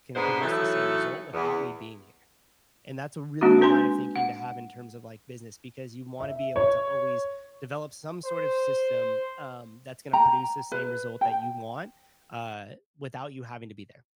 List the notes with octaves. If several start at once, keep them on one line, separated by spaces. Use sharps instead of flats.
G#2 D3 G#3 B3 B4 C5
E3 F#3 A3 D#4 A4 C#5
E2
G#3 A#3 C4 D4 D#4 F#4
D4 B4 G#5 C6
F#5
E5
C#5
C5
G5 A#5
B4
G5